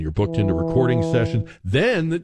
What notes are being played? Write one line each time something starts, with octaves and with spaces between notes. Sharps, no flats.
E3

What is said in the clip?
you're booked into recording sessions, then